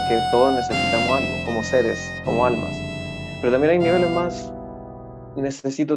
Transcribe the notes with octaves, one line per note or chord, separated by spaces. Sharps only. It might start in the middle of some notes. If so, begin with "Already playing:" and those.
Already playing: F1 F2 C#3 F3 G#3 F#5
F1 F2 D3 G3 C4 F5
E5
D#5
F#1 F2 D3 G3 E5
B1 B2 G3 B3 E4 F5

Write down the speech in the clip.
de que todos necesitamos algo, como seres, como almas. Pero también hay niveles más necesito